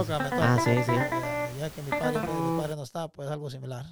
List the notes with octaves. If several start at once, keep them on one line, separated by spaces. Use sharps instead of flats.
C4
B3
C4
E4
D4
D4
E4
C4
D4
E4
D4
D4
B3
A3
F3
E3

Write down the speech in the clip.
me toca, me toca. Ah, sí, sí. Ya, ya que mi padre, pues, mi padre no está, pues algo similar.